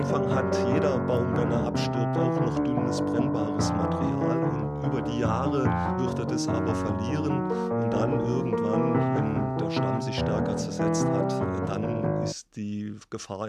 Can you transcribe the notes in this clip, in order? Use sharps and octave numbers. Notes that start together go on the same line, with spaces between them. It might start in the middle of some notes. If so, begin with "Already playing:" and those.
Already playing: F#1
G3
F#2
G3
F#2
F#1
F#2
D2
E1
C3
C3
E3
D2
D3
G1
D3
G1
D3
F2
E3
C#3
E3
D2
D2
D2
D3
F2
D3
F2
F#3
F#1
D#3
F#2
F#2
F#2
D#3
F#3
A#3
A#2
B1
A#3
F3
A#3
E3
C3
D2
C3
E3
C3
C3
E2
E1
E1
E3
C3
G3
F#2
G#1
G#1
G#1